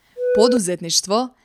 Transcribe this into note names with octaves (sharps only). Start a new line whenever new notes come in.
B4